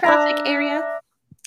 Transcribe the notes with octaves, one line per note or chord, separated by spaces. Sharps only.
D4 E5 A#5